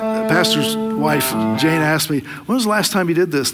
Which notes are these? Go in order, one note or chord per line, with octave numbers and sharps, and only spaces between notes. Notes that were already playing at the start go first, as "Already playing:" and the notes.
Already playing: A3
C3
A2
C3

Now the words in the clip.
pastor's wife, Jane, asked me, When was the last time you did this?